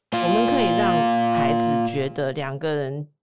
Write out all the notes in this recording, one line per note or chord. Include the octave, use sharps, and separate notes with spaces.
A#2 F4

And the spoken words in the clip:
我们可以让孩子觉得两个人。